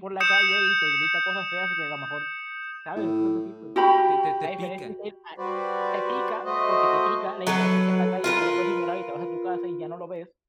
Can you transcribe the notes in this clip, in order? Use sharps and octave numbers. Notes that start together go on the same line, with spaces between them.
D#6 G6 C#7 E7
A2
F#4 G4 B5
G3 F#4 B4 C5 D5
A3 F#4 C5 D#5
F#3 A4 B4
F4 A#4 B4